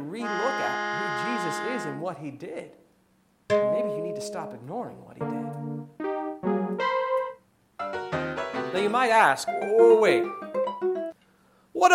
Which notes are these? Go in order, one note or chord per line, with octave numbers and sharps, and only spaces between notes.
G#3 F4
G#3
D3 A#3
D#4 G4
F#3 G3 A#3 G#4
A#4 C5 B5 C6
G3 D4 F5 E6
F#4 A#4
D#2 D#3 F3 C4 D#5
G4 A#4 B4 C#5 E5
C3 A3 B3 F#4 G4
E3 A#3
F5
G5
F4
A#5
F4
G4
D#4
C5
B5
F#4
E4